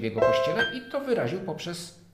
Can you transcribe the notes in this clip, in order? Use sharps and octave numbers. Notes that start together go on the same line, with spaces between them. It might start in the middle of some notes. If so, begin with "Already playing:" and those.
C5 E5
G6 G7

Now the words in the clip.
w Jego Kościele i to wyraził poprzez